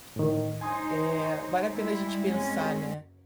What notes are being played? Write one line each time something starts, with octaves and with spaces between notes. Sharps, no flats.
A2 D#3
D#4 C5 C#5 G#5 C6 D#6
G3 G#3 E4
G#3 C4 C#4
G#4